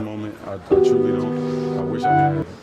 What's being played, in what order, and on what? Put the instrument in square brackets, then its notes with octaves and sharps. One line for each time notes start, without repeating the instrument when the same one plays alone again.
[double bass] D#3 B3 [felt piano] F#4 G4
[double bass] D3 E4 [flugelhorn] F#5